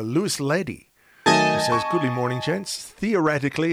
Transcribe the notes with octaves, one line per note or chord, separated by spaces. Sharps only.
D#3 F#3 A3 D#5 G#5 A5
C#6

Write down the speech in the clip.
Lewis Leddy, who says, Goodly morning, gents. Theoretically,